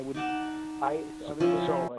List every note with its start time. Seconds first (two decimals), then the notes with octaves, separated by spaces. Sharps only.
0.14 D#4 D5 F#5 A5
1.40 F3 C#4 E4 C#5